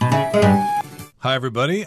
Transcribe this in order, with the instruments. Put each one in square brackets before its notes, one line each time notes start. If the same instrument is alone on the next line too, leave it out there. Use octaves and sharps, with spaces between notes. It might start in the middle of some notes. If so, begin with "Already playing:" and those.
[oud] B2
[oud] C#3 [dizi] E5
[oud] G#3
[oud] G2 G3 [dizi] G#5